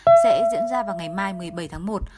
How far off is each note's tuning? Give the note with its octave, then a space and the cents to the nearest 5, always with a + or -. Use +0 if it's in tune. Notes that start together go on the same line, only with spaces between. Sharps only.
E5 +35